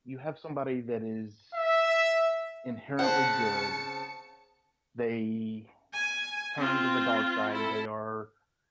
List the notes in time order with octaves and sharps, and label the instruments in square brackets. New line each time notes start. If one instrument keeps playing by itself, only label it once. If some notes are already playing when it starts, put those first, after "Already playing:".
[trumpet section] E5
[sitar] C#3 C4 [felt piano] C5 [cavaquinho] F#5 [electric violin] A5 C#7
[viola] G#5
C4 F4
E4 A4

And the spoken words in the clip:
You have somebody that is inherently good. They turn to the dark side. They are